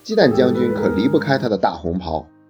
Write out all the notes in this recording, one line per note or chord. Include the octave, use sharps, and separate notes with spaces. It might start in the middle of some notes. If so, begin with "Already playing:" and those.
G#4
G#2 E3 G3 G4 A4
A4 B4
B4
G#4 A#4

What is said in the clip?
鸡蛋将军可离不开他的大红袍。